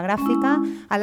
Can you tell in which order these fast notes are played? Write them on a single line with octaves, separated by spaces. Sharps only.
C#4 G#3 E4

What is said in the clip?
gráfica, al